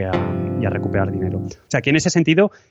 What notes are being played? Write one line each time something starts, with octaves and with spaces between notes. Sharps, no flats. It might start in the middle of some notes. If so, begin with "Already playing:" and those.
G2 C3 F3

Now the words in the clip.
a, recuperar dinero. O sea que en ese sentido